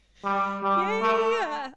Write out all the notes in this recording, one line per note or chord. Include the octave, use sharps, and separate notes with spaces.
G3
G3
A3